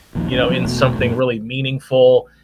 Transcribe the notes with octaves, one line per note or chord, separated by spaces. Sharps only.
A#1 D#2 F3
D#1 A1 A#2 C#4
F3 F#3 B3 C#4
E1 B2 A3 B3
F#2 A#2 A3